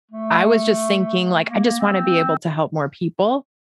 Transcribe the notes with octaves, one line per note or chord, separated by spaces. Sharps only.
A3
A#3
A#3
C4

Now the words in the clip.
I was just thinking like I just want to be able to help more people.